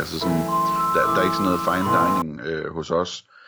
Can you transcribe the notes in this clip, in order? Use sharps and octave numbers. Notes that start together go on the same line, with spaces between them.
F#2 E3 A3 E4 B5
C6
E6
E6
F#2 E3 A3 E4 D6
B5
A1 A2 E3 B3 E4 C6